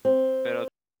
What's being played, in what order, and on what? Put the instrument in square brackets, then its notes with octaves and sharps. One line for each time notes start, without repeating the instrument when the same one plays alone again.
[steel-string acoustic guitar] C4